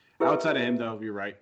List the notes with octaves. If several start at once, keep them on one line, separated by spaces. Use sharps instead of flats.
E4 G4 A#4 B4 E5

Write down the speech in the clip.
Outside of him, though, you're right.